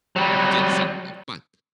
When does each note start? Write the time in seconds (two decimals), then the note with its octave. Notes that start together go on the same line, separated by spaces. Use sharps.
0.16 F#3 G3